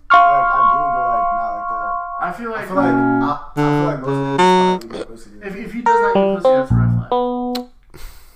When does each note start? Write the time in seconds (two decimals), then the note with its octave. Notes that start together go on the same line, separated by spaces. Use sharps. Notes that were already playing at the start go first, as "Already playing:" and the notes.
0.10 F5 C6 C#6 F6
2.73 B2 A#3 C#4
3.57 D3
4.06 C#3
4.38 F#3
5.86 A#4
6.15 G3
6.45 C4
6.70 A#1
7.12 B3